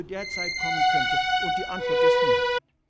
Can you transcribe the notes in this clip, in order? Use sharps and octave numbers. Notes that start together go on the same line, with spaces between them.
C7
F#5
B4